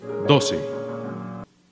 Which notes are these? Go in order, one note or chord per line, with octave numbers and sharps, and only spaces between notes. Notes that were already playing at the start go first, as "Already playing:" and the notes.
Already playing: A#2 C#4 G#4
G#3 A#4
C#4 C#5
A#2
C#4
A#2
A#2
F#2